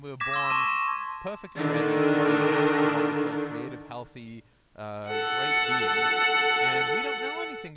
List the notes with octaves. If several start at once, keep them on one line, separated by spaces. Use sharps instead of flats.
D6 G#6 A#6 B6 E7
C6 E6
A5 C#6 D#7 E7
D3 D#3 D4
A4 F#5